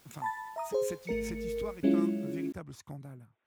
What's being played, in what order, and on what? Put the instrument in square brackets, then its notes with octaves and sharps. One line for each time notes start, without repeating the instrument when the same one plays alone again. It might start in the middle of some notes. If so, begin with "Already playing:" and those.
[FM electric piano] A5 B5 A6
E5 A#5 D#6
G#4 C5
G#1 A3 A#4 C#7
F#3 G#3 C#4 E4 F4